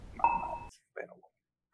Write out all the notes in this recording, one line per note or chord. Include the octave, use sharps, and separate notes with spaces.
A#5